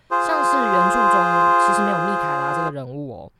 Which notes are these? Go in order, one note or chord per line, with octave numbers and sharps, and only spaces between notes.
F4 G#4 C5